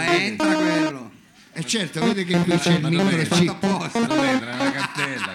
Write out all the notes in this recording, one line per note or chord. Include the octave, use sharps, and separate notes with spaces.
F4
D#4
A#3
F3
F3
F3
G3
F3
G3
A#3
D#4
C#4
C4
C#4